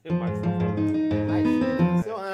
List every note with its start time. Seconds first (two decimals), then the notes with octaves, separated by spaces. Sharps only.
0.10 F3
0.27 G#2
0.43 F3
0.60 G#2
0.77 D#4
0.94 D#4
1.11 G#2
1.29 D#4
1.45 B3
1.61 C4
1.79 F3